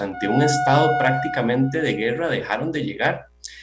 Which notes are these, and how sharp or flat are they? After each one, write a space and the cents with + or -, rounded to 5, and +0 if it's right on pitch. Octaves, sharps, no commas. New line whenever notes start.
F#5 -30
F#5 -15